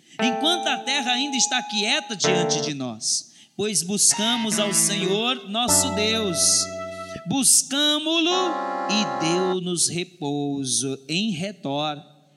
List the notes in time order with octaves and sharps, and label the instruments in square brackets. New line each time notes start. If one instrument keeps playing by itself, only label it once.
[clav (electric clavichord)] A3 [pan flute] G5
[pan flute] G#5
[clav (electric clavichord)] D3 A3 A#3 [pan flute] G5
[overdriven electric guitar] C#3 A#5
[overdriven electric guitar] E3 [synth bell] A3 F7
[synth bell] G4
[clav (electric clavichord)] F#2 D4 [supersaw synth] E5
[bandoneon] G3 C4 C#4 F4